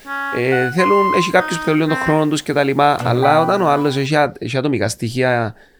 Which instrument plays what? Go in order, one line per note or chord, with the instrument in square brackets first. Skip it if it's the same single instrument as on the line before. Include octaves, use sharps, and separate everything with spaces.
[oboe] C#4
F#5
C6
D#4
C4
[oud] B2 D4
[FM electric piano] G5 B5 F#6